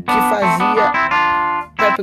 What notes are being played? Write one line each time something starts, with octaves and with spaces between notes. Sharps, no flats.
B3 D4
A3 C4
B3 D4
B3 D4
C4 E4
D4 F4
C4 E4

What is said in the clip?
que fazia Pepe